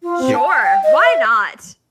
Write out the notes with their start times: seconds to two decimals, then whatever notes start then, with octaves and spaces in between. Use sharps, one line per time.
0.03 F4
0.19 C4
0.33 A5
0.48 A5
0.63 G5
0.83 D#5
1.01 E5